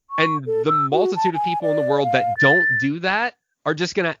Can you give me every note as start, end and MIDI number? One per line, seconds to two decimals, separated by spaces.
0.10 0.37 85
0.46 0.62 69
0.68 0.86 88
0.92 1.14 66
1.16 1.29 81
1.35 1.62 80
1.62 2.01 74
2.03 2.34 77
2.38 2.82 93